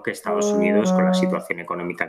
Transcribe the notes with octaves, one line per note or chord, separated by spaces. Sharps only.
G#3
F#3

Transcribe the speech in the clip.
que Estados Unidos, con la situación económica